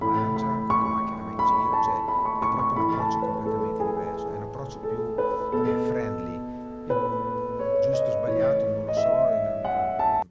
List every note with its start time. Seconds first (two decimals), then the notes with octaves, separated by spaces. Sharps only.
0.01 A2 E3 B5
0.36 B5
0.70 C#6
1.39 B5
1.73 A5
2.08 B5
2.25 C#6
2.42 C#6
2.59 C#6
2.76 A2 E3 B5
2.99 A5
3.22 B4
3.46 A4
3.80 G#4
4.83 A4
5.18 B4
5.52 B2 A4
6.90 B4
7.59 C#5
7.93 D#5
8.27 A2 E3 C#5
8.88 D#5
8.97 E5
9.65 F#5
9.99 A5